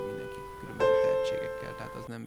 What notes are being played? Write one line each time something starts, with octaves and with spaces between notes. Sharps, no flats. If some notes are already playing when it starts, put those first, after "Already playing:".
Already playing: G4 B4
A4 C5